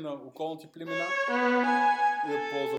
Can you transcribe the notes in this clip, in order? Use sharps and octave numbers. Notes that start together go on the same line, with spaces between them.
C#5
B3
G#5
A4